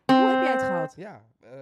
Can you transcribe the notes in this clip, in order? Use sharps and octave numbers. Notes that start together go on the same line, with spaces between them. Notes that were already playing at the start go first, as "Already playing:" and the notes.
C4